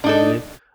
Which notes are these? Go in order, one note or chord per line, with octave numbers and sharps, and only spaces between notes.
D4 D#4 A4